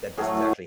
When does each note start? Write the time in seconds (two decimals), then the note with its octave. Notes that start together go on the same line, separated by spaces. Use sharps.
0.17 A2 F#3 A3 G#4